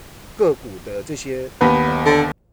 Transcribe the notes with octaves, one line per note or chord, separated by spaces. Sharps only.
D#2 B3 B4
D3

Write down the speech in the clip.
个股的这些呃